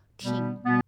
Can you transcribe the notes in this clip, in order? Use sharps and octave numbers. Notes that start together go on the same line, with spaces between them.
B2 G3 B3
B2 G3 B3